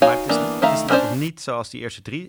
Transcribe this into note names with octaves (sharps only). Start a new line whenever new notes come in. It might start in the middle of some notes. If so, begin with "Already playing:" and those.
D#4 F#4 C#5 F5 G#5
E3 A#3 B3 D4
D#3 A3 E5 F5 A#5
B3 C#4 D4 C5 D5